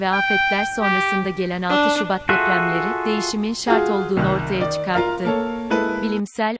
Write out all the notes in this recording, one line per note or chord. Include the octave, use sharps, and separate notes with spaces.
G5
G4
D4
F4 F#4 G#4 A4 E5
F#3 F4 F#4 G#4
C2 D#3 F#6
D#3 D5
F4 A#4 F5 F6
A#3 A4 C#5
G#3 A#3 E4 A4 B4